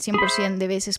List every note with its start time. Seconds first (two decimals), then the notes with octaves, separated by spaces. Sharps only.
0.14 G#4
0.18 B5
0.23 C5
0.27 E5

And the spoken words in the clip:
100% de veces